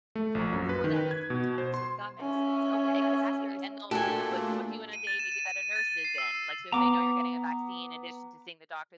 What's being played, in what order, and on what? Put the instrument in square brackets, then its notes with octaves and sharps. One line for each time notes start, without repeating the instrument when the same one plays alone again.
[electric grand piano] A3
A#1
F#2
B4
D#3
B4
G#6
B2
C5
C6
[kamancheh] C#4 E5
[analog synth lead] A#2 [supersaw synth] A3 D4 [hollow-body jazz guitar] F#4 G4 [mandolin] A4 G#5
[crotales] D#7
A6
E7
D#7
D#7
D#7
A6
A6
C7
E6
E6
[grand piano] B3 [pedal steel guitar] A#5 D6